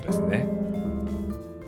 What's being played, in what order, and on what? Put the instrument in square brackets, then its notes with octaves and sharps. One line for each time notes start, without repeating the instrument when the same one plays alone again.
[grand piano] F2 [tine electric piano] G3 G#3